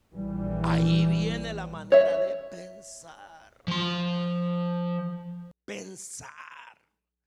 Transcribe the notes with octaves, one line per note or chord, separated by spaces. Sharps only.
A#1 E3 G3
C#5 E5
F3 C6